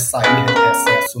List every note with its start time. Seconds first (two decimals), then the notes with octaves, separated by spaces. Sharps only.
0.24 C#3 G#3 B3 B4
0.48 B4
0.56 A#4
0.86 B4